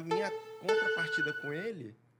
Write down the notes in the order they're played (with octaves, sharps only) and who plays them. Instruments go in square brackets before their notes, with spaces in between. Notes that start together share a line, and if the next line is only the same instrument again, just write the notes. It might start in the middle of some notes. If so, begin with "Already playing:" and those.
[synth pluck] A4
[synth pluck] A4 [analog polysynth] F#6